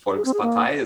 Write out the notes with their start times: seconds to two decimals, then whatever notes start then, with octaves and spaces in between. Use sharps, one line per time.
0.16 G#4
0.25 C4
0.34 G#4
0.42 A#3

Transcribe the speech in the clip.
Volkspartei,